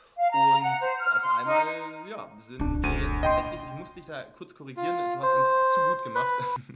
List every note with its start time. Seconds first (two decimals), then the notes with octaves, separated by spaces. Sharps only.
0.17 F5
0.32 A#5
0.63 F#5
0.83 C5
1.00 F6
1.22 C6
1.45 D#4
2.59 D1 C2 F2 D4
2.83 D2 D#7
3.23 A#2 D#5 G5 C6
4.77 F4
5.23 C5
6.15 B4